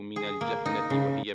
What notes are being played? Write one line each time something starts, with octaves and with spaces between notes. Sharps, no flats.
G#4
A#3
D#4
C#3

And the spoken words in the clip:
من الجفنة وهي